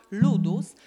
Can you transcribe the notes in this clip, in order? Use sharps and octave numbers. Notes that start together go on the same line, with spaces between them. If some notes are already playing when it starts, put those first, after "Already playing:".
E3 G3